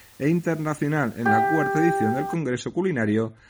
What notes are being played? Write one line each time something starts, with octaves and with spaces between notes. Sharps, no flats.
G4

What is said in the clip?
e internacional en la cuarta edición del Congreso Culinario